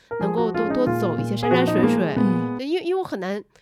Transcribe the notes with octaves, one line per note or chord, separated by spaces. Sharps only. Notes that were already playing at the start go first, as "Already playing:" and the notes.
A#4
F3 G#4
F#4
G#3 F4
C#4
D#4
A#2 F4
A#2
G#4
F3 F#4
D#4
B3
G#3 A#3
A#2 B3